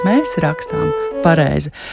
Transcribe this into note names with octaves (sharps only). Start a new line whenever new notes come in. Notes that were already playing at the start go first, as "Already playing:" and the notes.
Already playing: B4
A4
C#4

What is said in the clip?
mēs rakstām pareizi.